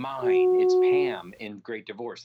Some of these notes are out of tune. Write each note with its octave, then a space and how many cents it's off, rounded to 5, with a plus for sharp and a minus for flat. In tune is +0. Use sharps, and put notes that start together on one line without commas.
F#4 -15